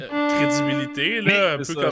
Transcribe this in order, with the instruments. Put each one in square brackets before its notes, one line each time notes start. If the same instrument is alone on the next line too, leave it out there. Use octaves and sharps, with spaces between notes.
[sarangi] D4